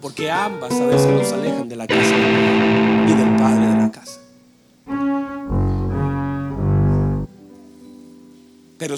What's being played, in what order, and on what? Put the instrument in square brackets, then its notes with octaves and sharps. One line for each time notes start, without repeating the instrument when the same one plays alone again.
[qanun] A4
A#4
B3
C#3
G3
A#3
C#4
[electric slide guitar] A3 E4 G4 B4
[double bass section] C#4
F#1
C#3
G1